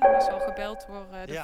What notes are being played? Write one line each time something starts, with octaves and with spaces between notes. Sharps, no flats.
C#5 G5